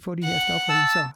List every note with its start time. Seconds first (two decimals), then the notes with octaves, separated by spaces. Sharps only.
0.24 F#5
0.69 A5 E6